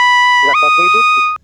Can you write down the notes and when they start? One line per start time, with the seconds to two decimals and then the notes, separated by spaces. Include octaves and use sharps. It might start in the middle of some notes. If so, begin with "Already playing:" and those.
Already playing: B5
0.54 D#6